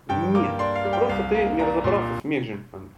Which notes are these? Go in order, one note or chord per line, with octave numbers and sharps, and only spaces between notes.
G2 G5
A#3 D6
D4 C6
F5
G3
G5
C2 F5
A#3
D4 A#5
A#2